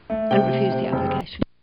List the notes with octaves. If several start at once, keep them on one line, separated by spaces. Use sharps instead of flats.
A3
C3 G5
A3
C3
F#1